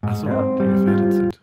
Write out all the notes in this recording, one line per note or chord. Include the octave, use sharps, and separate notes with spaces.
G#2
C4
G3
F4